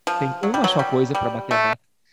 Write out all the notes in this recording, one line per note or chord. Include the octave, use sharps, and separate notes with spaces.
F3
F#3
G3
F#3
G3
G3
A3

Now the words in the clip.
tem uma só coisa para bater a meta.